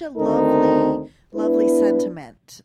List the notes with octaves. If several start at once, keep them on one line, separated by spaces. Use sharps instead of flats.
D2 D#3 C4 D#4 A4 A#4
B3 D4 E4 B4